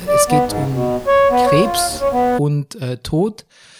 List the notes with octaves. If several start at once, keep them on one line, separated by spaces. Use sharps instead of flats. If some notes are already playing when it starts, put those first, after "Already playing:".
D5
B3
G#2
B2
C#5
B3
C#5
F4
D#2
C#4
B3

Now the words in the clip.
Es geht um Krebs und äh, Tod